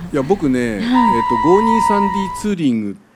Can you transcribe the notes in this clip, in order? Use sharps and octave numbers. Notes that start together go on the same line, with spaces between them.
A#5 B5